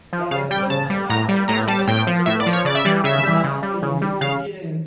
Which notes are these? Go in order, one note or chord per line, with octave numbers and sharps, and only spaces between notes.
F3
C#3 F5
G3 G5
C#3 A5
G3
A2 A#5
G3
A2 A#5
G3 A5
A2 G5
F3
A2 E5
D5
F3
C#5
C#3 D5
E5
E3 G3 D5
C#3 E5
E3 G3
C#3
G3
C#3
G3
C#3 F5